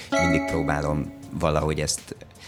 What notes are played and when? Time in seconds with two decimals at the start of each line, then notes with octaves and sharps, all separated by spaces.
0.12 C#4 E5 B6 C#7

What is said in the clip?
mindig próbálom valahogy ezt